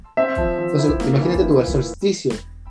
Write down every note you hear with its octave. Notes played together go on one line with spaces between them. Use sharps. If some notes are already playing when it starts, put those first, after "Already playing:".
C4 E5
F3
F3
E4
A#3
E3
E3
F4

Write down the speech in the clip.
Entonces, imagínate tú, el solsticio